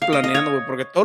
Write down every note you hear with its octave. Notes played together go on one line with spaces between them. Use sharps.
F5
D#5
D#5
C#5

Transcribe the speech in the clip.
planeando, güey, porque todo